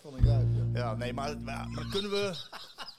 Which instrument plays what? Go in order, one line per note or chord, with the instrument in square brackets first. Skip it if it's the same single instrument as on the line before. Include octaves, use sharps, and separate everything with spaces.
[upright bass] A#1 A#2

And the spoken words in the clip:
Van de Grijp, ja. Ja, nee, maar, maar, maar kunnen we...